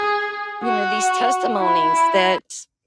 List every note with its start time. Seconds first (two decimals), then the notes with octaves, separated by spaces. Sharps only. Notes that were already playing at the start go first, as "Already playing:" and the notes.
Already playing: G#4
0.63 F#4
1.59 E4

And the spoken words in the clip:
you know, these testimonies that